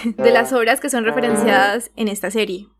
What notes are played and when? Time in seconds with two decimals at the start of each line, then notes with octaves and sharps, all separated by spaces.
0.18 C3 C4
1.07 D3
1.29 G#3
1.39 A#3
1.48 C4
1.55 D4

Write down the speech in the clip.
de las obras que son referenciadas en esta serie.